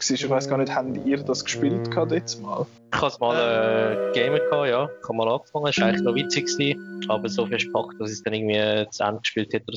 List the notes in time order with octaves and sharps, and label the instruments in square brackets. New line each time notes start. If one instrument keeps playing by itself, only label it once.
[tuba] C#3
G1
G1
A#2
[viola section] G3 E4 D#5
[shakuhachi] B4
[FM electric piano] G3 F4 F#6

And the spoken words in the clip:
Ich weiß gar nicht, habt ihr das gespielt jetzt mal? Ich habe es mal äh, Gamer gehabt, ja. Ich habe mal angefangen, es war eigentlich noch witzig. Gewesen aber so viel gepackt, dass ich es dann irgendwie zu Ende gespielt hätte oder